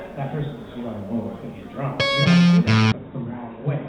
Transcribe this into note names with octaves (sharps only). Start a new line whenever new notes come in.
C#5
F3
A2